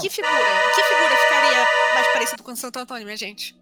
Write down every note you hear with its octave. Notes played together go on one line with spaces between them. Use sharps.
B4 D5 D#5 A#5 B5